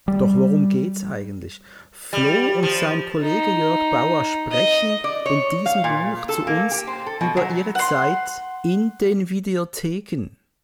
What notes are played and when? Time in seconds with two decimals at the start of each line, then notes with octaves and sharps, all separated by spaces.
0.08 G3
2.13 G3
2.63 F3
3.22 D#4
4.52 D#5
5.04 D5
5.26 C#5
5.66 F5
5.84 A#2
6.29 A4
6.47 A#3
6.71 G4
6.87 C5
7.06 A4
7.21 B2
7.37 F#3
7.75 F#5 C6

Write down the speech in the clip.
Doch worum geht's eigentlich? Flo und sein Kollege Jörg Bauer sprechen in diesem Buch zu uns über ihre Zeit in den Videotheken.